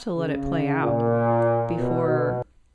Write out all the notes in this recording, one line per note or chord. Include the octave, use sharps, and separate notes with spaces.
C#3
A#2
B2
B2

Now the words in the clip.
to let it play out before